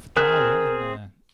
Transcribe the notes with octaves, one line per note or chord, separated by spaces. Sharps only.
C4 G#4 A#4 F#6